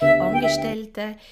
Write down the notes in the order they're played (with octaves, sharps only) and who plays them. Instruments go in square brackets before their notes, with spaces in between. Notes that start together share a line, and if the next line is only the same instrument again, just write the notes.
[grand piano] D2 D3 B3 D4 G4 [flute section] E5
[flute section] G5
E5